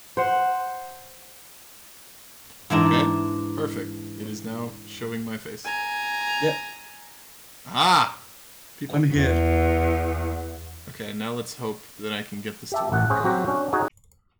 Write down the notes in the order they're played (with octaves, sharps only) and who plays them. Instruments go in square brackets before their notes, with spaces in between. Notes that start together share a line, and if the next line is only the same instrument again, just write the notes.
[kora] C5 F#5
[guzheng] G#2 E3 D4 A#5
[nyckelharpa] G#5 A#5
[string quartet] E2
[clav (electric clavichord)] G4 E5 A5
A1 F#5
C#4 G#4 C5
F#3 C4 F#4 G4
C#4 D4
D#4 F#4 G#4 C#5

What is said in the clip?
Okay. Perfect. It is now showing my face. Yeah, Ah. People. I'm here. Okay, now let's hope that I can get this to work.